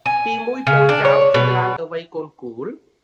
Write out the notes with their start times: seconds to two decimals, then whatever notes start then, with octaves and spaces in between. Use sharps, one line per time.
0.06 G#5
0.67 C#3
0.89 D4
1.05 C#5
1.34 B2